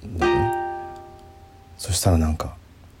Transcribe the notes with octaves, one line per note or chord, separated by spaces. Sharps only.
F4 G4 D#5 A#5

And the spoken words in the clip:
だよね。そしたらなんか